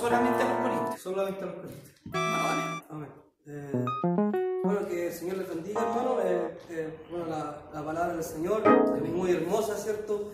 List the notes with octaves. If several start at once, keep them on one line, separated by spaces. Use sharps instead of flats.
A#2 A3 B3
E3 F#4 E5 D6 G#6
B2
D#6
F3
G#3
F#4
F#3
G#3 A#3 D#5 G#5
A3 B3 C#4 D#4 G#4 D#5